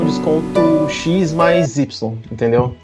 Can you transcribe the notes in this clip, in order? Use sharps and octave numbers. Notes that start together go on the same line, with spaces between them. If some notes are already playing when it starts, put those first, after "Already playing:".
Already playing: C#3 F#3 B3 D4 A4
B4 D5
C#5 E5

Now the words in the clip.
um desconto X mais Y, entendeu?